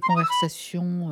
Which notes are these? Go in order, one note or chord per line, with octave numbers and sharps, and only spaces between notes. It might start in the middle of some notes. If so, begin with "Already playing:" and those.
C6
A#5
D#6
E6
B5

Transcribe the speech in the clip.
conversations,